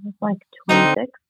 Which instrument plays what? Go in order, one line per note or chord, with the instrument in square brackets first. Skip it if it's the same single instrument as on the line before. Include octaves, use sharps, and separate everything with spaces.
[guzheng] D3 C4 A#5 [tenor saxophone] D#4